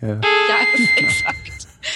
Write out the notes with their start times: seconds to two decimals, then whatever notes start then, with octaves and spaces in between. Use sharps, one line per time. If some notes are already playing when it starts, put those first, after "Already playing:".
0.22 G#4 A4
0.54 C7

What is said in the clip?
Ja, ja ist exakt.